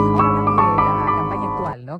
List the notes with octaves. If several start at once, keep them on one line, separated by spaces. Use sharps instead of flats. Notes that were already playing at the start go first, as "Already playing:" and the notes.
Already playing: G#1 G#2 G#3 D4 B5 D6
C#6 E6
D6
A5 C#6
B5 D6
B5 D6